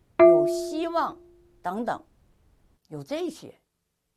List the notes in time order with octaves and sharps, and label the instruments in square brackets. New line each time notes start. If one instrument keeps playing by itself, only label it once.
[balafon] F4 E5